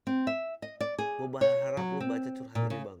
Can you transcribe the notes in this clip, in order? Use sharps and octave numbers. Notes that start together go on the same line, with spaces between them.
C4
E5
D#5
D5
G#4
C#5
F#3
C4
A#2
C#3